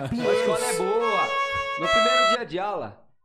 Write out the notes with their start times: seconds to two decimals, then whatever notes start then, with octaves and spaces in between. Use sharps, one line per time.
0.19 B4
0.61 A4
1.02 C#5
1.84 E5